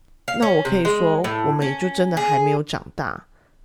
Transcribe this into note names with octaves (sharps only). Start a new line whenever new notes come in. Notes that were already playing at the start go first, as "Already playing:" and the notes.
F5
C#4
C3
G#3
A2
C#4
G#4